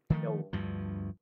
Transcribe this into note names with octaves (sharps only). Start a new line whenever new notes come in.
D#3 F3 A3
D2 G2 F3